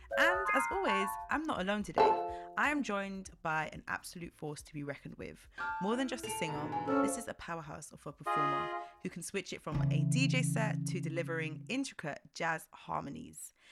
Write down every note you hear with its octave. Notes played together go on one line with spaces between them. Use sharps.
C#5 E5 F5 G6
A5 D#6 F6 F#6 A6
C6 D#6 G#6 C7 D#7
A#5 F6 F#6
A5 B5 C#6 F#6 G6 A6
F5 A5
F3 A4
A5 D6 F6 G6 G#6
E4
A4 D7 F7
G#2 B2 D3
E3 G#5
F3 C#4 D4 A4 C5
F4 G#4 D#5
C#3 E3